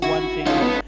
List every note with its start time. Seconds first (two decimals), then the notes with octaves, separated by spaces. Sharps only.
0.02 E4 F#4
0.46 C#4 D#4 F4 A4
0.62 B3